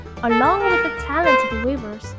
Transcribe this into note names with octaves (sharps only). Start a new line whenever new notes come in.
A4
A#4
C5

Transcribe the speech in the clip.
along with the talented weavers.